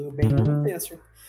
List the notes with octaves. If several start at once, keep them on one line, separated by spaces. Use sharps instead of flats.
A2
C#3
A2
D3